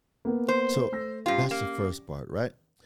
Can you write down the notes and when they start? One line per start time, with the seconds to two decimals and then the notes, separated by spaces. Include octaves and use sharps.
0.25 A#3 B3
0.48 C5
0.92 A3 E6 A#6
1.26 G2 C#4 F4 G4
1.51 A#3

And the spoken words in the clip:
So that's the first part, right?